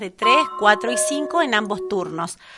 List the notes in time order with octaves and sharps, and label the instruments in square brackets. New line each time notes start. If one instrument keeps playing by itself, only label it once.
[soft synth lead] F#4 [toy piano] C6 E6
[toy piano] D#5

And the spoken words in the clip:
de 3, 4 y 5 en ambos turnos.